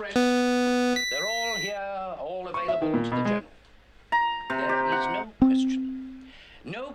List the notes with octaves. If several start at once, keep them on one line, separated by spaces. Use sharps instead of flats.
B3
B6
C#6
E5
D#3
A#2
B2
G#3
A#5
C3
G4
F#5
C4